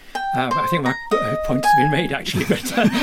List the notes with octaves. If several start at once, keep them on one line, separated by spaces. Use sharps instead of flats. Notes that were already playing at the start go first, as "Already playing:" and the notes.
G5
C5
A#5
D#5
G#5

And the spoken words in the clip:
Uh, I think my uh, point has been made actually, but uh,